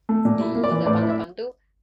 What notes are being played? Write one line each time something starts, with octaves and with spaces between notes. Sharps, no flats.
A3
A#2
E4
A#3
D5
E3
A2 D5
E4
E5